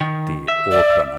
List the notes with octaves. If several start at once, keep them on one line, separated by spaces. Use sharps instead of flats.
D#3
E5
D5